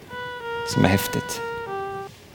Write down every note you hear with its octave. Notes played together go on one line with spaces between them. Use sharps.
B4
A#4
B4
A#4
G4